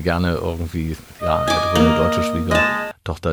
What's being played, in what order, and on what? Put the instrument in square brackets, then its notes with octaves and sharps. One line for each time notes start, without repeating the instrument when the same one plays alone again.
[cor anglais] D#5
[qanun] G#5 D6
A#3
[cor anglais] G#3 [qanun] D#5 A5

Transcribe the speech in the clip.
gerne irgendwie, ja, hätte wohl eine deutsche Schwiegertochter